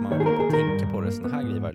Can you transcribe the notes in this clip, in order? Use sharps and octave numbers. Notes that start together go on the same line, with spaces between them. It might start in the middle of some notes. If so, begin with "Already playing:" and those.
Already playing: A#3
D#3 C#5
G#4
A#3 A#4
G#4
D#3 A#4
G2
G2
A#3
B3
G#2